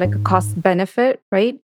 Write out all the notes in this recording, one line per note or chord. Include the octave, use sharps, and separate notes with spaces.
G#2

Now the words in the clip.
Like a cost benefit, right?